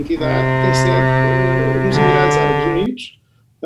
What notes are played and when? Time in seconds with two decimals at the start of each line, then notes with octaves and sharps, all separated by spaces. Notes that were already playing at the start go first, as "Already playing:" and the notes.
0.20 C3
1.93 D3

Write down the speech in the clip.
entidade que tem sede nos Emirados Árabes Unidos.